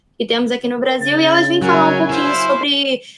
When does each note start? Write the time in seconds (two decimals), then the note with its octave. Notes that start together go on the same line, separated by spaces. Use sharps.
1.01 C#3 A6
1.62 F#3 A#4 G#5
2.09 E4 C5 F5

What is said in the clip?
Que temos aqui no Brasil, e elas vêm falar um pouquinho sobre